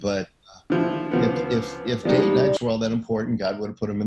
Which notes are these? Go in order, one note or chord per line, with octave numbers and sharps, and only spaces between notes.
D3 F3 E4
C#2 F3 B3
F3 G3 G#3 D#4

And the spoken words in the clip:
But uh, if if if date nights were all that important, God would have put them in